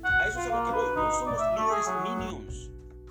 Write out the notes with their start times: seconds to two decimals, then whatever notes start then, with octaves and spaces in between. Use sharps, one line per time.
0.05 F#5
0.36 F4
0.51 A#3
0.72 B4
0.96 D#4
1.27 D5
1.39 E5
1.58 A3
1.71 G#4
1.87 F#3